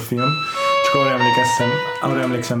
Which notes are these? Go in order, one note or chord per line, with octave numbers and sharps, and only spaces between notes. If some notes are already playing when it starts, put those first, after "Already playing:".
E6
C#5
A#5
B4
E4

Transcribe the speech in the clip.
film. Csak arra emlékszem, arra emlékszem